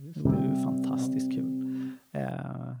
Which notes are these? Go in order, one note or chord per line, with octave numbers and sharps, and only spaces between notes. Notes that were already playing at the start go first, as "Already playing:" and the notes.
C3 G3 C4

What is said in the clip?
just Det vore det. ju fantastiskt kul. Eh,